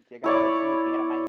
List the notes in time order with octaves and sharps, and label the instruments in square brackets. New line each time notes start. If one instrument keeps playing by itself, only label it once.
[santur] E4 C#5 D5